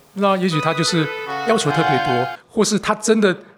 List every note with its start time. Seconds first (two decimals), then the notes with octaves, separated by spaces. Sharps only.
0.52 B4 D#6
0.87 A4
1.27 C#3 F#4
1.66 D3 F4 F#5 G#5 G6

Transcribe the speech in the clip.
那也许他就是要求特别多，或是他真的